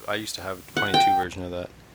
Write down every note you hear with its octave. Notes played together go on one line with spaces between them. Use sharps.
F#5
G5